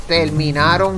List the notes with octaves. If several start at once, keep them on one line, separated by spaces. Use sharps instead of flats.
G2
D3
G2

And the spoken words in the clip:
terminaron